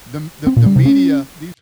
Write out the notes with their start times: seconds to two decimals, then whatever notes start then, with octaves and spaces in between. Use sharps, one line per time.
0.47 C4
0.56 A#2
0.66 G3
0.76 C3
0.85 C#4